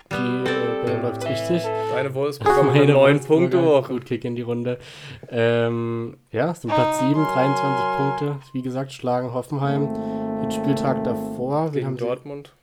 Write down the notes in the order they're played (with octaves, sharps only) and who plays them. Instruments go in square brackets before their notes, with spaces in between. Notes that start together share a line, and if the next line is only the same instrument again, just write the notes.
[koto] G3 B3
[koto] C4 D5 [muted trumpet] G4 [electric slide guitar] A4
[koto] A2
[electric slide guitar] B4 E5
[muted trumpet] A4
[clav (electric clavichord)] F#4 G#4
[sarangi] D#4
[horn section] F#3 A#4 G#5 [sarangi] C6
[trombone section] G#1 A3 A#3 C4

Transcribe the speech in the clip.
Die, äh, bei denen läuft es richtig. Deine Wolfsburger mit Meine einer 9 Wolfsburger, Punkte Woche. Gut Kick in die Runde. Ähm, ja, sind Platz 7, 23 Punkte. Wie gesagt, schlagen Hoffenheim. Den Spieltag davor, Gegen haben sie- Dortmund.